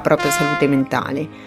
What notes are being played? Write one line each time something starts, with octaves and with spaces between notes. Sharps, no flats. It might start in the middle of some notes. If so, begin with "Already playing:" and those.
F4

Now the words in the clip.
propria salute mentale.